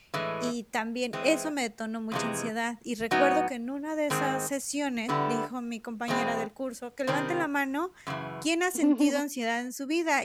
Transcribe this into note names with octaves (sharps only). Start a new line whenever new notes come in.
A2 E3 G#3
E3 G#3 C4
F2 C3 E3 G#3
A2 F#3 B3 D#4 F#4
G#2 D#3 G#3 C4
D3 G3 B3 E4
E2 B2 G#3 C4
C3 D#3 G3 C4
F#2 C#3 E3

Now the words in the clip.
y también eso me detonó mucha ansiedad. Y recuerdo que en una de esas sesiones dijo mi compañera del curso que levante la mano quién ha sentido ansiedad en su vida.